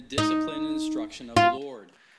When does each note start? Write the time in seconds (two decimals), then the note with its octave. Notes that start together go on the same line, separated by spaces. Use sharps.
0.18 D#4
1.37 F4